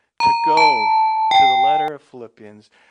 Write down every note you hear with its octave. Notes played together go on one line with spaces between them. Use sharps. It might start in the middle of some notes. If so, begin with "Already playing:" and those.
A#5
A5
G5